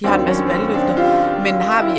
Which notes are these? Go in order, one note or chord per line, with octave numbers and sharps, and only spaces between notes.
D#2 D#3 F#3 C4 D4
C#4
C4
C#4
C4 D4
F4 G4
E4